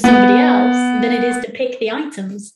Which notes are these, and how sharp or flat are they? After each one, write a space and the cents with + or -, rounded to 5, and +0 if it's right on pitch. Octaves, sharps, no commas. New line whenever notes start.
B3 +5